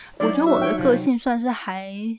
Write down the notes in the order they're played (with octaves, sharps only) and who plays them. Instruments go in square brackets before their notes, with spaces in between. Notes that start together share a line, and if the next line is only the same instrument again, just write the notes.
[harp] F#3 D#4 C5 [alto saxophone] E4 [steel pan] D5
[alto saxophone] C#4
[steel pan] F#4 [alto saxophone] E5
[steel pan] C#5 G5
[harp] C3 [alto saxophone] F3